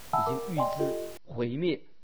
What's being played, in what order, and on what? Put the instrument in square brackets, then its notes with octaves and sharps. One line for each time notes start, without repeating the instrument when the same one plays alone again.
[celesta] E5 F#5 G#5 A5 B5 E6
A#4 D6
D5 D#5 G5 G#5 C6
F4 G4 A4 D#5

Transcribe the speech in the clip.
已经预知毁灭